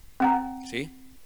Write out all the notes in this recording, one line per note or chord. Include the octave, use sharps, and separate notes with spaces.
C4 F#5 A#5